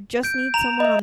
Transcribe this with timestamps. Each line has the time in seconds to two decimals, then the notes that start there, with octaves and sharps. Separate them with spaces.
0.23 G6 D7
0.54 A#5 E7 F7
0.80 D#5 E5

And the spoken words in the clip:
just need someone on